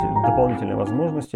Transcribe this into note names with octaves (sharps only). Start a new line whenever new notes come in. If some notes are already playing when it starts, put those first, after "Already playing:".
Already playing: F3 G4 G5 A#5
A#5
D#4 F5 G#5
C4
D#4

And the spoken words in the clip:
дополнительная возможность